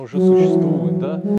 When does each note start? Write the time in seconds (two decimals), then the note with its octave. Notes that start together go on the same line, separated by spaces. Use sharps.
0.14 F#3
0.40 E3
0.82 F#3
1.22 G#3